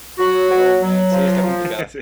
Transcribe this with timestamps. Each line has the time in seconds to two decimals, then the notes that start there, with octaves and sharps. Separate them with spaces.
0.19 F#3 F#4
0.50 F#3
0.81 F#3
1.12 F3
1.42 F3